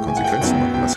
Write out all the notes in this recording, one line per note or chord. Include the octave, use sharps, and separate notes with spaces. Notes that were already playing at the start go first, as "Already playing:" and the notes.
Already playing: A2 E3 G#3 G5
G#5
F#5
G5
F#2 D#3 F#3 B3 G5
G5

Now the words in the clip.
Konsequenzen machen. Was